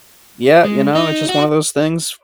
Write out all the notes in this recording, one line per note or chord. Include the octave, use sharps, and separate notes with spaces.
G#3
D#4
F#4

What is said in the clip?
Yeah, you know, it's just one of those things.